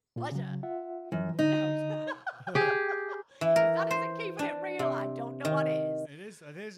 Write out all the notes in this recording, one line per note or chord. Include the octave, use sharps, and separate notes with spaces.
A#2 F4
C#3 F#3
F4 E5 F#5
F#2 E3 F3
D3 D#4
G4 G#4
E3
A#4
C5
D4
C3
D#3